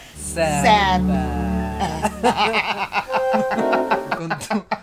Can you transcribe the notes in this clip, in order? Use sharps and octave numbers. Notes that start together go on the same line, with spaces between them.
D2 F#3
C5 G5
A3 C4 D4 D#4 F#4 A#4
G4 C#5
A#2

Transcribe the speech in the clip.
CEP. Seba. con, tu,